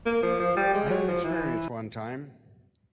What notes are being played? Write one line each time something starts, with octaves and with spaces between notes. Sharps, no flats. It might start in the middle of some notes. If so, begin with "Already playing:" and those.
A#3
F3
F3
G3
G#3
F#3
F3
E3